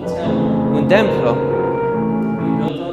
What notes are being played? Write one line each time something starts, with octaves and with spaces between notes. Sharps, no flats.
F2 B4
C#3 E3 A3 C4
F2
C#3 E3 A3 C4
D#2 A#4
C5
B4
C#3 F#3 A#4
B4
D#2 A#4
B4
C#3 F#3 A#4
B4
C3 A#4
E3 A3 C#4
C3
E3 A3 C#4